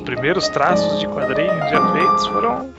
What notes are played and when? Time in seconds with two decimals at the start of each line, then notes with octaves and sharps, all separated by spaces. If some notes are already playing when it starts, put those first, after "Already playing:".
Already playing: F2 D3 F3 G#3
0.17 D#5
0.43 D#5
0.69 G#2 F3 G#3 D5
1.22 D#5
1.35 D5
1.48 D#5
1.61 F5
1.74 G2 F3 G#3 D6
2.00 D6
2.27 D6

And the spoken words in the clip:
primeiros traços de quadrinhos já feitos foram